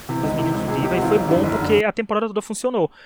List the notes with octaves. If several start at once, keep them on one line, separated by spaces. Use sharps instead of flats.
C3 E3 E4
C#2 D#4
C3 E3 E4
C#2
C3 E3 G#4
C#2 G4
F#4
C3 E3 F4
F#1 D#4
F2 D3 E4
F#1
D3